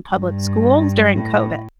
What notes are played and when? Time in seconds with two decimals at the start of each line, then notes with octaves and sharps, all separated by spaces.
0.13 G2
1.15 A2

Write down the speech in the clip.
public schools during COVID.